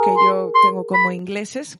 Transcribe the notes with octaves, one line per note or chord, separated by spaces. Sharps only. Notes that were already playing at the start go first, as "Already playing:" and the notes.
Already playing: G#4 A#4
C6
C6
B5